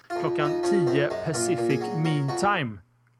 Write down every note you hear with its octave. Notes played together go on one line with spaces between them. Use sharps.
F4
F2
F2
D#4
F3 C#4
F#2 C4
F#2 G#3
A#2 F4
A#2
G#4
F#3
F#3 A#4
F2 F#4